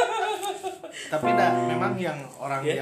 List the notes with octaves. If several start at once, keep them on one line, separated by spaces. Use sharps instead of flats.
B2 F4 F5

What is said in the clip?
tapi dah memang yang orang Ya.